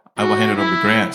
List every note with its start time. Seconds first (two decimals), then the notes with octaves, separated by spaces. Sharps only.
0.19 F#4
0.57 E4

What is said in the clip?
I will hand it over to Grant.